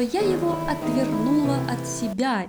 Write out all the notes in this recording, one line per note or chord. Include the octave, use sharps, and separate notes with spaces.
E2 D#3 F#3 A3 G#4
E4
E2 D#3 G#3 D#4
E4
C3 E3 A3